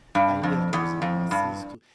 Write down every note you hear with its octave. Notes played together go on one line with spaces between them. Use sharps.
G2
F2
E2
F2
G2